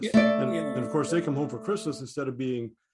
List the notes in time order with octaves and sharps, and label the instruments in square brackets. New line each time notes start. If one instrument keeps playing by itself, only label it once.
[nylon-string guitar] A3 D5